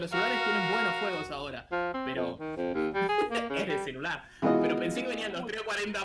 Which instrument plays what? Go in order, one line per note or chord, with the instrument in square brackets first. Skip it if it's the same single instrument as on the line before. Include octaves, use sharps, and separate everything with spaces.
[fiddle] F#4 [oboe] A#4 [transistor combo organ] F5
[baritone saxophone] F3
C4
F2
D#3
F2
D#2
G3
G#4
A#3
C#3
G3
[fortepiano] E3 G#3 B3 F4 F#4 D#5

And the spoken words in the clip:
los celulares tienen buenos juegos ahora. Pero. es de celular. Pero pensé que venían los 340